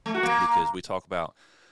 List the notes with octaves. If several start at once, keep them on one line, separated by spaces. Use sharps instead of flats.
A3
F#4
A#3